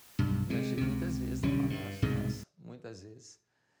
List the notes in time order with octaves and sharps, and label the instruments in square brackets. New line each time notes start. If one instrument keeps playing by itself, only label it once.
[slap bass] B1 G2
C3 G#3
C#2 C3
B1 D3 G3 C#4
G2
C2 G#2 B2 G#3